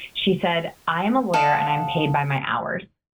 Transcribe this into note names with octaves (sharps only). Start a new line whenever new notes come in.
A4 D#5 F5 F#5